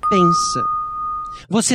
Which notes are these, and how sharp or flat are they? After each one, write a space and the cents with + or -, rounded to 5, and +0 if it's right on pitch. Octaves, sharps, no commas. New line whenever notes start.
D#6 -15